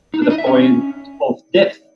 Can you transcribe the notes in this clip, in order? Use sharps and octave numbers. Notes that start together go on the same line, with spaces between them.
D#4
D4
D#5
E5
C#4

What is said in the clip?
to the point of death